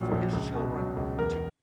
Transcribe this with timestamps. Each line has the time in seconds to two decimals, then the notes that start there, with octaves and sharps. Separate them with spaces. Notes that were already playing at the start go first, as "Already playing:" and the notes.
Already playing: A#1 A#2 F#3
0.12 A#1
0.33 C#2
0.55 B2
0.76 F#3
0.97 C#2
1.18 E2 A#4